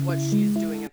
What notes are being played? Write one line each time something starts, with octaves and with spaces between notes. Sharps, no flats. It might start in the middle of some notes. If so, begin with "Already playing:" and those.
Already playing: C#3
E4
G#3
E4